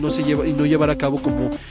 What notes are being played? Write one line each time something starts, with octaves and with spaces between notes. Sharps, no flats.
C4
D4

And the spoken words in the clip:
lleva y no llevar a cabo como